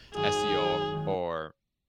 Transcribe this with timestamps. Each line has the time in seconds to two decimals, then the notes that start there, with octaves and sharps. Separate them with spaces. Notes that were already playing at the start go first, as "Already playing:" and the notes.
0.14 G#1 F#2 D#3 G#4
0.93 D#3 G#3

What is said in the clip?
SEO or